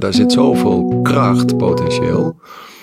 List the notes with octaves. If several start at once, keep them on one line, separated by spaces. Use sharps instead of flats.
B3
B3
F#3
F#3
B2
B2
B3
G#4
B4
B4
E3